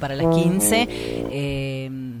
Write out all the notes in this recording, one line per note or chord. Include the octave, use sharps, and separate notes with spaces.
E3
G#2
A#1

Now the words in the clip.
para las 15, eh,